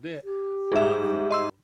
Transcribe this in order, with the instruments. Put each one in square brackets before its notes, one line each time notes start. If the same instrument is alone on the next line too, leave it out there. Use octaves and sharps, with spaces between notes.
[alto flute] G4
[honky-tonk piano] G#2 G3 [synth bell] G#4 E5
[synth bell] D#5 C6 E6